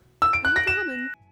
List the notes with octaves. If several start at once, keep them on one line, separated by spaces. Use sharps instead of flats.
E6
D7
F#6
A#6
E7